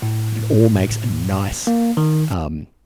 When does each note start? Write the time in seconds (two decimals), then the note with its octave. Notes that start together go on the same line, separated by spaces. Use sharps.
0.02 A2
1.67 A#3
1.97 D#3